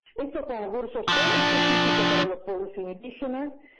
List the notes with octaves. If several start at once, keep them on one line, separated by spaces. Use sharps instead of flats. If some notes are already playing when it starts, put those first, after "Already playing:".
F3 D4